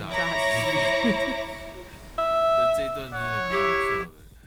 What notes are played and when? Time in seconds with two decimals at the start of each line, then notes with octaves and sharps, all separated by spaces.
0.10 E4 C#5 A#5 D6 A#6
2.18 E5
3.13 C#5 F#5
3.51 E4 G4